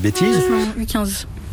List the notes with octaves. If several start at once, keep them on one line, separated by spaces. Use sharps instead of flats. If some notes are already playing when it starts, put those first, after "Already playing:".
F#4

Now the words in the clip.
bêtises. Je suis en U15.